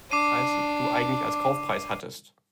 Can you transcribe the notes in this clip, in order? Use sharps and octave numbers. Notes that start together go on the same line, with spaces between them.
D4 D6 C7 D#7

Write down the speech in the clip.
als du eigentlich als Kaufpreis hattest.